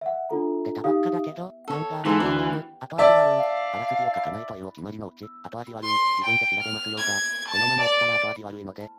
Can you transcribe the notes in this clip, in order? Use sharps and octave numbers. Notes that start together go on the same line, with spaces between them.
E5 F#5
D4 F4 A4 A#5
D#4 G4 F5 D#6
A4 C#5
G#2 E3 F4 A4
D2 F5
D5 E5 A5
F5
C6
G5
F6
G#6
A5
D5